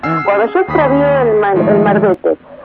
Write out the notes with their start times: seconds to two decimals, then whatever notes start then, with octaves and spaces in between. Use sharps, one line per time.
0.03 F#5 G#5 E6 F6 C7
0.25 G#4
0.68 D#2 B5 D#6 B6
1.53 A2 D#3 F3 G#3 A3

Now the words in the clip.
Cuando yo extravío el, el marbete